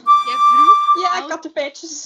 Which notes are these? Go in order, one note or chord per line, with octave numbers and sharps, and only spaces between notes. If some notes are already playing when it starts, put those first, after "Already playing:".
D6